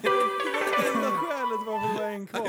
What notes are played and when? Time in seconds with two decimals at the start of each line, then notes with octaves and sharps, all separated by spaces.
0.06 G4 B4 D6
0.40 C#5
0.47 B4
0.54 A4
0.61 G4 B4
0.73 B4 D5 D6
0.94 C#6
1.17 B5
1.39 B5
1.72 A5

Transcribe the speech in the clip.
Det var det enda skälet varför det var en kvar.